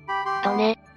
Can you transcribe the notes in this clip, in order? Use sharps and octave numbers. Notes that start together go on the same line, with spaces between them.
G4 B5
G4 C6
B3 C6